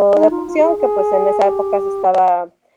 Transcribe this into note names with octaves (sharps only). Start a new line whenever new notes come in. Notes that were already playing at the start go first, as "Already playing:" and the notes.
D#4
F4
F4
G4
G#4
G#4
G4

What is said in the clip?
de deportación que pues en esa época se estaba